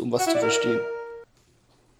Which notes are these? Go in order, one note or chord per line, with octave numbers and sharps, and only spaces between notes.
F#4
E4
D5
A#4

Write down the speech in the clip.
um was zu verstehen.